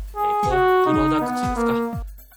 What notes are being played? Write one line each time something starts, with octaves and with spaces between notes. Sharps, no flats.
G#4
F#4
D#4
B3
A#3